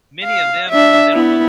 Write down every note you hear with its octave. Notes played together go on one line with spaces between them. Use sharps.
F5
D4 E5
B3 E4